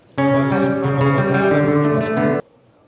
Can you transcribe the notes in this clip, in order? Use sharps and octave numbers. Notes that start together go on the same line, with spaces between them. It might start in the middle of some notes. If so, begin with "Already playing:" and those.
C#3 C#4
C#3
G3
G3
C#3
C#3
G3
G3
D3
D3
A3
A3
D3 B3